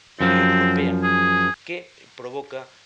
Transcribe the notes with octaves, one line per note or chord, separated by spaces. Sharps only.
F#2 F3 C4
G#4